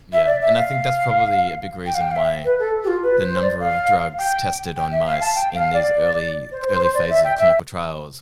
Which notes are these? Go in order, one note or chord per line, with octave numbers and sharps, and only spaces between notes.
E5
D5
E5
F5
G5
F5
G5
F5
E5
B4
A4
G4
F4
B4
C5
D5
F5
G5
G5
E5
F5
A5
G5
F5
D5
C5
C5
C5
D5
E5
G5
E5